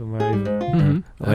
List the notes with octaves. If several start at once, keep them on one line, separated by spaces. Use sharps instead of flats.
G#4
G3
G#2
F4
G2